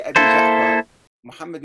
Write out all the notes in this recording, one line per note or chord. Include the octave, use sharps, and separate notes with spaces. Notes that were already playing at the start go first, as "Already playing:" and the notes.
A#3 E4 A4 C5